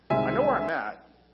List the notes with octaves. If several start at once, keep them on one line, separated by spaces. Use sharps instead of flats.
C2 C3 D#3 G#3 C4 E5 G#5